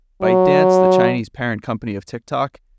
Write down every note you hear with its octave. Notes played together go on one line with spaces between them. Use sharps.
F#3